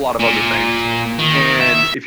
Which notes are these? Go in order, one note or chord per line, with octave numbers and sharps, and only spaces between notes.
A#2
D#3
E5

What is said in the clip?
lot of other things. And if